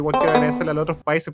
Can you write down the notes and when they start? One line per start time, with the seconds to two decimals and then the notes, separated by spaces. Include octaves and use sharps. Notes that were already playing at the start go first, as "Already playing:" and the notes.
0.14 C4
0.21 D4
0.28 F#4
0.35 B3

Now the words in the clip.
igual quiero agradecerle a los otros países